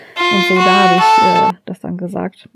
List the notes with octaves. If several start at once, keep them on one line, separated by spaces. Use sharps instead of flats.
F4
F#4
A4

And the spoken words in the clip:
und so, da habe ich äh, das dann gesagt.